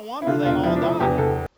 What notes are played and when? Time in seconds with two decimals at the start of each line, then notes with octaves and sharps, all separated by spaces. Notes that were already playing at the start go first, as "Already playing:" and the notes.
0.22 E4
0.27 D3 F4
0.45 E1 F4
0.63 F3 E4
0.76 D4
0.82 D3 E4
1.00 E2 G4
1.18 E2 A4